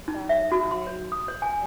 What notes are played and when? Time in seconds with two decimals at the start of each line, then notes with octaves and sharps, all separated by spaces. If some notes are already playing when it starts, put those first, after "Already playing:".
0.08 D#4
0.29 E5
0.52 F#4
0.71 C6
0.87 C#5
1.12 D#6
1.28 C#5
1.42 G#5